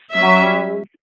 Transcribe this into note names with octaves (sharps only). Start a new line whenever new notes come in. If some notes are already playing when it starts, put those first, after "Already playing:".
F#3 C#4 E5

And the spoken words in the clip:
falls